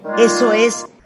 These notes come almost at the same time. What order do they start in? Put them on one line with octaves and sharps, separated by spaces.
G3 D#3 G#3 F4 A#3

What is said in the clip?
eso es